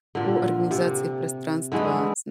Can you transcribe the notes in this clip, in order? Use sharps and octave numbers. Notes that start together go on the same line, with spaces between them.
A#2 D3
C3
D3 E3 G#3 A3